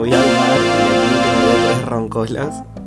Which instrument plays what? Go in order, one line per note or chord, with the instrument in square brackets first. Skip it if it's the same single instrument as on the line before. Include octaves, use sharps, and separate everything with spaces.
[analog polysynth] A#3 C4 F4 C5 D5 F5